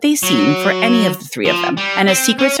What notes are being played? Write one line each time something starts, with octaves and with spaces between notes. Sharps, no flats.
F#3
F3
G3
C4
C#4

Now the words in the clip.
they seem for any of the three of them, and as secrets